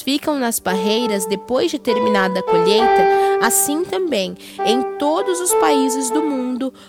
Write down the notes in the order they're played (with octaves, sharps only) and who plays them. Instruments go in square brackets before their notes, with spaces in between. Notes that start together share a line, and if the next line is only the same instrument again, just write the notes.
[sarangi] A4
B4
A4
G4
G4
B4
A4
A4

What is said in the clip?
ficam nas parreiras depois de terminada a colheita, assim também em todos os países do mundo